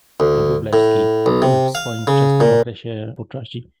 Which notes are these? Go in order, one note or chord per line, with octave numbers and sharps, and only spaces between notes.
D2
A2
B1
C3
F5
C#3
A#2